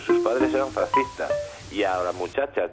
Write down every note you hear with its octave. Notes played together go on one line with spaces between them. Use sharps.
F4
D#4
C5
B5
D5